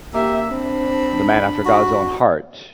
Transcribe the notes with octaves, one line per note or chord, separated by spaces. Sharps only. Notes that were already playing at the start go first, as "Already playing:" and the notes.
A#3 G4 E5
C4 D4 B5
F#4